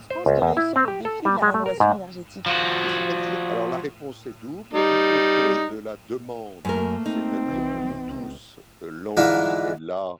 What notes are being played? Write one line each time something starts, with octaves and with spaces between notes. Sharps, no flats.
C5
C#2
E2
E4
C4
G4
A4
G3
G#3
A3
A#4
G#2
F3 F#4
G3 D#4
F#2 A3 A#3 A#4
C4 D#4
C2 E3
C#2
G#2 D3 E3 D4 E4 F4